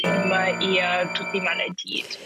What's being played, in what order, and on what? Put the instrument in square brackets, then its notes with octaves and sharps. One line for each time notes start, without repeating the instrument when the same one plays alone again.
[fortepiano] A#1 [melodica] F#3 G3 A4 [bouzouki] D5 D#5 [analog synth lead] D7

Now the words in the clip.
humain et euh, toutes les maladies.